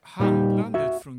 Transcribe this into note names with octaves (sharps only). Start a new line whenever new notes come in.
A#2 G3 D#4 G4
F#4 E5